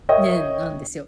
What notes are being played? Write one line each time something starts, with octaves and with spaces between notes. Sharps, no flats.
A#4 C#5 D#5 E5 G5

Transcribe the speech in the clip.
年なんですよ。